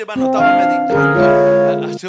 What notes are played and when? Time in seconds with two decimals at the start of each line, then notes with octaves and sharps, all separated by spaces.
0.16 C4
0.38 E3 D4 F5
0.90 D3 C#4 G#4 A#4
1.15 G#3 E4 F4 C#5